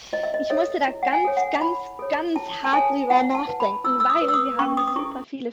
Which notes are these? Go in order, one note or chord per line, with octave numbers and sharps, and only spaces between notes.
E4 D#5
E5
D#5
A4 C#5 E5
E4
F#5
G#5
A4 C#5
F#5
E4 B5
A4 C#5
E4 A5
A5
A4 C#5 G#5
E4 F#5
A5
B4
B5
E4 E6
E6
D#6
B4
E6
D#6
C#4 C#6
D#6
D#6
E4 A4 C#6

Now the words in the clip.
Ich musste da ganz, ganz, ganz hart drüber nachdenken, weil wir haben super viele